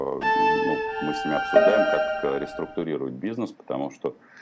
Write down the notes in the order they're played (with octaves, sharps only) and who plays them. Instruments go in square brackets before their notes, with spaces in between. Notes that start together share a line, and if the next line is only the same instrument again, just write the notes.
[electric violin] A4 A5
G5 F6
[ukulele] D#5